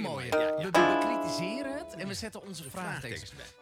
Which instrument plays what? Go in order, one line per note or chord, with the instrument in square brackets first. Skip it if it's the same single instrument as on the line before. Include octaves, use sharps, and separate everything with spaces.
[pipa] D#3
[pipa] F3 G#3 E4 [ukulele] D4 F4 B5